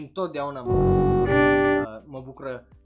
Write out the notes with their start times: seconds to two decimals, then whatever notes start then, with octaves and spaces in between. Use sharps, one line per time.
0.66 F#1 G2 F#4
1.28 B2 D4 G4